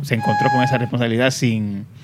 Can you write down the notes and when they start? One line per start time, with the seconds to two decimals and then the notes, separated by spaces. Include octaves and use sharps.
0.18 G#5